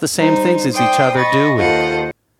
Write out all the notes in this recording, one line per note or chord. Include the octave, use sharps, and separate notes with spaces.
G3 D#4 C5
C5 D5 G5 C6 D#6
D#5 B5 C#6 A6
D#2 F4 A4 C5 D#5 F#5